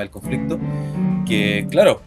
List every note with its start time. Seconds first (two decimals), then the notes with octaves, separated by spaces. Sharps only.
0.23 D2 C#3 E3
0.58 D3 G3 C4
0.93 D#3 F#3 A#3
1.26 F#2 D3 G3 B3